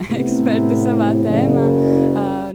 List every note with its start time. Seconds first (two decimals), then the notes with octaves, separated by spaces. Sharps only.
0.10 A2 C3 B3
1.27 F#1 C#3